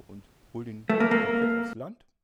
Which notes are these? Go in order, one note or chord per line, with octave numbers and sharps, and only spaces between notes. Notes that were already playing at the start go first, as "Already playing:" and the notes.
A3
A#3
A#3